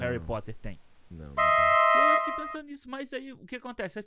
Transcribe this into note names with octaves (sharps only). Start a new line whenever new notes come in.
D#5 E5 C6